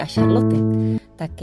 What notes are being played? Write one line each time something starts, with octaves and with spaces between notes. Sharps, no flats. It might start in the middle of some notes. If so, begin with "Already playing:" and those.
A2 A3